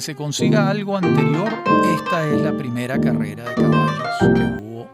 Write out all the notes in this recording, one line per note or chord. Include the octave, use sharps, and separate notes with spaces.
C3 D#3 A#3 F4
C3 D#3 A#3 F4 G4
A4
F4
D#4
F4
G2 D3 A3 D#4 C5
D5
C5
D5
G2 D3 A3 D#4
D#2 D#3 A3 D4 F4
D#5
D#2 D#3 A3 D4 F4 D5
C5
D5
D#5
F5
C2 C3 F3 A#3 G5
G5